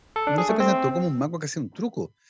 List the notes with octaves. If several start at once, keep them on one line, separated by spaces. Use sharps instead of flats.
A4
D4
G#4
A3
C4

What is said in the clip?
no se presentó como un mago que hacía un truco,